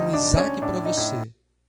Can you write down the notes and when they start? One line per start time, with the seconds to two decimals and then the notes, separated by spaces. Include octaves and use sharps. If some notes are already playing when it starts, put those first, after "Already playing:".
Already playing: D2 G3 D#4 D#5
0.13 D4 D5
0.25 D2
0.37 C#4 C#5
0.62 A2 D4 D5
0.85 D#4 D#5
0.97 A2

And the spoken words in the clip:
um Isaac para você,